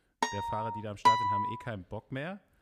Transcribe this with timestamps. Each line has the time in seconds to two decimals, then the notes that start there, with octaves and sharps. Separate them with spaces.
0.22 A#5
1.05 B5